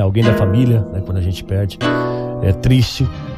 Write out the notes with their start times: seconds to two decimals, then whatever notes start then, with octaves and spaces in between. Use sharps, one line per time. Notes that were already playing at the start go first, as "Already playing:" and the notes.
0.22 E3 G#3 A#3 F4 B5
1.81 B2 B3 D4 E4 F#4 A4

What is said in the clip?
Alguém da família, né? Quando a gente perde, é triste,